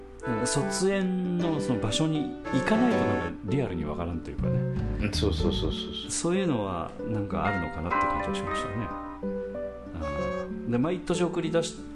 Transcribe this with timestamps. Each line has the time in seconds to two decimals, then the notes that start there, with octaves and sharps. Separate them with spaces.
0.22 E4 A4 B4
1.39 E3 G3 D4 D#4 D5
2.15 F#4
2.45 E3 D4 A4 C#5
2.75 B1 E3 F#4 D5
2.90 G2 C#3 F#3 G3 B3 D#4 C#6
4.38 C3 F#3
4.76 G#1 D3
5.00 B2 C4
5.14 D#2
5.38 G1 G3
5.54 G#1
7.45 F5 A#5
7.90 G3 C4 B4
8.19 D5
8.47 D#4 D#5
10.01 C#5